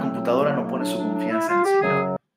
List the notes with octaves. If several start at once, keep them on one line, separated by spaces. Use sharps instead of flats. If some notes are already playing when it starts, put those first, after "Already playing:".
Already playing: A2 F#3 A3 C4
A3
A#3
A#3
D4
D4
D4
E4
F4
G4
F#2 C#3 F#3 G#4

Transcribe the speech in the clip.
computadora no pone su confianza en el Señor.